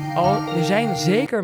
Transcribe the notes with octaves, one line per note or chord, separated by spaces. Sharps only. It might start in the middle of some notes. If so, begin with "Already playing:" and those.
Already playing: D3 D#4 F5 G5
D3 F5
A#4